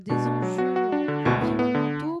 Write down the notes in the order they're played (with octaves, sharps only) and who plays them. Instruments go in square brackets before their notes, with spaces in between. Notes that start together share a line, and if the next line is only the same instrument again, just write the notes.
[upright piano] B2 [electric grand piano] D4
[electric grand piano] D4
F#3
F#4
F#4
D4
D3
[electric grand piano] D2 [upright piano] B2
[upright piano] A2 [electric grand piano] B3
[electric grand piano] B3
D3